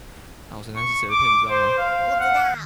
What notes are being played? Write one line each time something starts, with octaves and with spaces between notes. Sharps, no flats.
C#6
D6
C5
F5
F#5